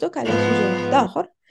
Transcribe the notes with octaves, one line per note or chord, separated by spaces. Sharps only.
G#2 F3 B3